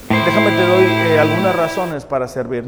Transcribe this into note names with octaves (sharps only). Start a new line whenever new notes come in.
A2 E4 G4 C5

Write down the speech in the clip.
déjame te doy eh, algunas razones para servir.